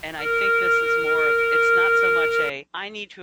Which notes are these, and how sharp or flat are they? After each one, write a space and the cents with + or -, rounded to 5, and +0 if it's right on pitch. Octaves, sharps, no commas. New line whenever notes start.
A#4 -10